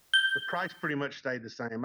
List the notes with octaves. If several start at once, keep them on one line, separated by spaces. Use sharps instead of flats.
G6